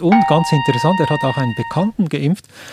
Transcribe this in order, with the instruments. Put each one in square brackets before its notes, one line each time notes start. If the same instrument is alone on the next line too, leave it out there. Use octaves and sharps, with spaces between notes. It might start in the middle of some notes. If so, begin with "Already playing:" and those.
[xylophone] G5 [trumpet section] A#5